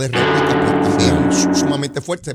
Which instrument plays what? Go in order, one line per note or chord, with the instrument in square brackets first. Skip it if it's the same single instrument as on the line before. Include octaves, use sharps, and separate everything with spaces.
[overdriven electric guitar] F#2 D3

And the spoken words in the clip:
de réplicas, pues también su- sumamente fuerte.